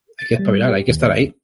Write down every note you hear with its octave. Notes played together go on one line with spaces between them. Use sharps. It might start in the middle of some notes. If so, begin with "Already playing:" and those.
A6
G3
G4
D#2